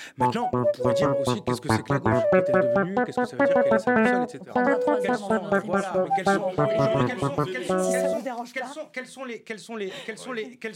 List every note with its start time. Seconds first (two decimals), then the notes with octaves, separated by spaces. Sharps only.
0.20 B2 A5
0.41 F#5
0.53 B2
0.64 D5
0.79 B4
0.85 B2 C#5
1.02 D3
1.06 C#3
1.27 B2
1.47 B2
1.69 A2
1.90 C#3
2.06 A2
2.11 B2 E5
2.24 D5
2.32 F#3
2.35 C#5
2.47 D5
2.54 F#3
2.76 G3
2.97 B3
3.17 B3
3.39 C#4 C#5
3.56 B3
3.71 A3
3.87 B3
3.96 A3
4.05 B3
4.56 B3
4.66 C#4 B4
4.87 D4
5.09 B3
5.30 A3
5.52 G3
5.73 G3
5.94 F#3 C#5
6.10 G5
6.26 G3 G5
6.42 C#5
6.58 D3 E5
6.79 C#3
6.94 C#3
7.00 B2
7.22 C#3
7.38 D3
7.69 F#3
7.85 E5